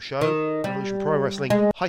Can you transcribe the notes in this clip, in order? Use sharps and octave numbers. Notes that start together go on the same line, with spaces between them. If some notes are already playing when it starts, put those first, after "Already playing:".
D#3
G3
G#3